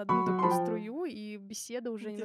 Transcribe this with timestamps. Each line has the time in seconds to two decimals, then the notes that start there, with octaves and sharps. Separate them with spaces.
0.09 F#3 B5 C#6
0.26 F#3
0.39 C6
0.42 F3 A5 B5
0.51 G5